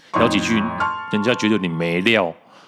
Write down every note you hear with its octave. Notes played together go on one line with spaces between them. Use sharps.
F2 A2 D#4 C#5 C6 C#6
A5 C6 C#6 F6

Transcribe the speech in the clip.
聊几句。人家觉得你没料，